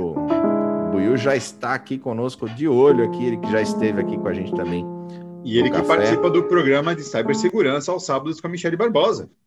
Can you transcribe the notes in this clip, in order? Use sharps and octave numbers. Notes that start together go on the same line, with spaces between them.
D4
E4
G#3
F3
A3
G#3
G#3
F3
F3
D4
G#4
G#4
A4
G#4
A3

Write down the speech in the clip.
O Buiu já está aqui conosco de olho aqui, ele que já esteve aqui com a gente também. E ele do que café. participa do programa de cibersegurança aos sábados com a Michele Barbosa.